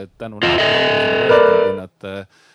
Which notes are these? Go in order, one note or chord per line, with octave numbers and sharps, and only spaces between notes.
F4 D#5
A4 D#5 E5
A#4 B4 D5